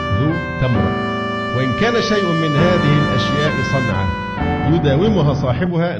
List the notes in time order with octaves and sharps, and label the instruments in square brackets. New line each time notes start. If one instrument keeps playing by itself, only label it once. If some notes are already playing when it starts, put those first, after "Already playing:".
Already playing: [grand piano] E2 B2 G3 D4 [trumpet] D5
[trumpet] C5
[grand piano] A2 G3 B3 [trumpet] D5
[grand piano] A1 G2 F3 A3
[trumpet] C5
B4
[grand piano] F1 E2 D3 [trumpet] A4